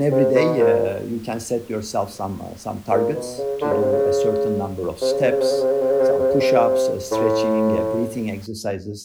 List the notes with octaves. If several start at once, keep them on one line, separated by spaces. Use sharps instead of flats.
C3
B2
A#2
A#2
B2
C#3
D3
C#3
C3
C#3
C3
C#3
C3
C#3
C3
C#3
C3
C#3
C3
C#3
C3
C#3
C3
C#3
C3
A2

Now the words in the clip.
every day uh, you can set yourself some uh, some targets to do a certain number of steps some push-ups uh, stretching breathing exercises